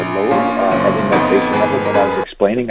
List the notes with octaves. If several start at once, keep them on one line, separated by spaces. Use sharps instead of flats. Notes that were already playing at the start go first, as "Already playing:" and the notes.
Already playing: A#1
A#2 C#4 F4
F#1 C#4
F2 B3 D#4
G#1 G#4 B4
A#4
F#2 G#4 B4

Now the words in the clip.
are lower uh, at indexation level, but I was explaining